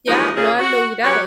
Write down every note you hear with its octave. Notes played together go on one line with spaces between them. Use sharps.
D#2 C#3 E3 F3 G#3 D#4
A#2 C#3 G#4
F#4
F#3 G3 F#4 G4 B4 C#5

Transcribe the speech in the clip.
ya lo han logrado.